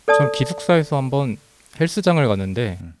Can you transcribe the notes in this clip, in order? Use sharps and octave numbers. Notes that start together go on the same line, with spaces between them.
A4 D5 A5 D#6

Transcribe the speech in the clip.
저는 기숙사에서 한번 헬스장을 갔는데 음.